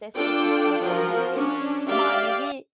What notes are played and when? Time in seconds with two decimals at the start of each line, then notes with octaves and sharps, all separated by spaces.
0.16 D4 F4 A4 D5 G5
0.82 F3 F4 F#4 A#4
1.35 C#4 D4
1.86 G4 D5 E5 F5 G5